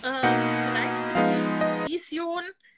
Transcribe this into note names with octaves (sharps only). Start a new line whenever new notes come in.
B2 A#3 D#4 F#5
F3 G#3 B3 D#4 F5
D#5